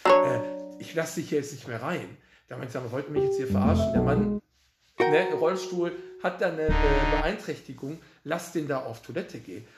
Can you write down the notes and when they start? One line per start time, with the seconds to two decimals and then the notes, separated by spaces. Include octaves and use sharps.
0.05 F#3 D4 C#5
3.16 G4
3.49 G2
3.64 F1
3.78 E5
3.95 B1
4.16 G#3
5.00 F#4 A#4 G5
6.69 D1 D3 D#4